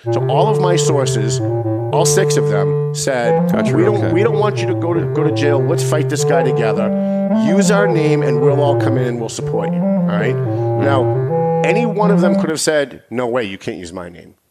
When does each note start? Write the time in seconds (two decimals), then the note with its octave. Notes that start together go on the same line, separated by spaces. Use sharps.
0.07 A#2
0.20 C3
0.32 D3
0.85 D3
0.91 C3
1.39 A2
1.49 A#2
1.64 A2
1.79 A#2
1.92 D3
3.24 E3
3.39 F3
3.54 A3
3.68 C3
3.83 A#2
3.97 A2
4.12 A#2
4.26 D3
4.41 C3
4.56 A#2
4.71 A2
4.85 A#2
4.94 D3
5.00 C3
5.15 D3
5.30 A2
5.44 A#2
5.58 C3
6.17 D3
6.31 E3
6.44 D3
6.76 G3
7.30 G3
7.34 A3
7.49 G3
7.64 F3
7.78 E3
7.92 D3
8.41 D3
8.51 C3
8.66 A#2
8.80 A2
8.96 C3
9.40 D3
9.53 E3
9.68 F3
9.82 G3
9.98 F3
10.12 F3
10.20 D3
10.26 C3
10.46 A2
10.57 A#2
10.85 A2
11.00 A#2
11.14 C3
11.30 E3
12.02 F3
12.23 G3